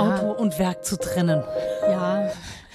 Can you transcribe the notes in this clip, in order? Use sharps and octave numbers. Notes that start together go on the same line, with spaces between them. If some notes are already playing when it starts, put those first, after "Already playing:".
Already playing: C5
D#5
C5
D#5
C5
D#5